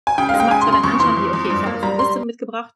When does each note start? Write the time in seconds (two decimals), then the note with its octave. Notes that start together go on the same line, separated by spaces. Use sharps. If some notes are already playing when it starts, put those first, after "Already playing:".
0.07 G#5
0.18 C#3 G5
0.29 F5
0.34 G#3
0.40 G5
0.50 C#3 G#5
0.61 C6
0.67 C#3
0.73 C6
0.84 F2 C#6
1.00 E3 C6
1.17 F2
1.33 F2
1.50 G2
1.66 A#3
1.83 G3 A#5
1.99 G3 C6